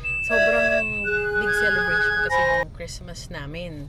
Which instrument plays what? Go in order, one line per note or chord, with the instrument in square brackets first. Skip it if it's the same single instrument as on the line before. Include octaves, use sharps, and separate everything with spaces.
[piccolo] E7
[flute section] D5 E5 G#6
G#4 F#6
[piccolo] G#6
[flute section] C5 G#5 B5 [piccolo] A#6